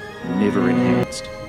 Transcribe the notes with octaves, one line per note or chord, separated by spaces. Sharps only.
B2 F#3 B3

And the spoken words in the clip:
never enhanced.